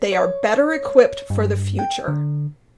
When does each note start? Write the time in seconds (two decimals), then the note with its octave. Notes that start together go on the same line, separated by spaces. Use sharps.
0.12 C#5
1.30 G2
1.79 G5
2.08 D3